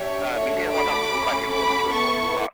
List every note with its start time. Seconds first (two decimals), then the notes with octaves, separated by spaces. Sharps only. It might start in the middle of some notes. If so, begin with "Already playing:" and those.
Already playing: D4 G4 C#5 E5
0.30 A3 D4 F#4 A4 C#5 E5
0.70 B5 D6
1.10 A3 C#4 F#4 A4
1.49 B5 D6
1.88 B3 E4 A4 A5 C#6